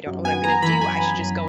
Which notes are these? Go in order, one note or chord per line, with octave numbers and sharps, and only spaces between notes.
F#2
B3 G#5
B3 A#5
E3 B5
F#2 G#5
B3
F#2